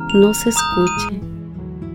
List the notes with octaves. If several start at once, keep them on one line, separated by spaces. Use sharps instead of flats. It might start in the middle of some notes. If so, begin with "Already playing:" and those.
Already playing: A#5 F6
F7
A#5 D#6 G6
D#7